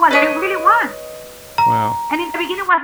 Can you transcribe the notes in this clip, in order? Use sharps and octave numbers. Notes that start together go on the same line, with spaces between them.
B4 C#5 D#5
A#5